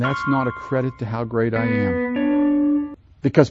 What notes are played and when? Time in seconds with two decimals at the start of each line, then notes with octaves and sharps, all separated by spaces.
0.04 C6 C#6 F6
1.56 B3
2.16 D4 C#5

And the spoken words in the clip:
that's not a credit to how great I am. Because